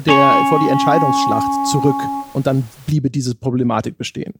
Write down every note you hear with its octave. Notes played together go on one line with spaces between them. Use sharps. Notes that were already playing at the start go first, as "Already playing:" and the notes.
C#4 C#5